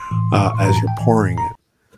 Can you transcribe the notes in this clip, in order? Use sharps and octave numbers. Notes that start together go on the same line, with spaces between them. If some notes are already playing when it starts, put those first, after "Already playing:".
Already playing: C6
A2 E3
C#6
A2 E3 C6
A#5
A5
G5
A2 E3 G#5
A#5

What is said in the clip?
uh, as you're pouring it,